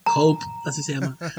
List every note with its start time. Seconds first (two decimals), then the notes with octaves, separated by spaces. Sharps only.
0.06 A#5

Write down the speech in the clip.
Hope, así se llama.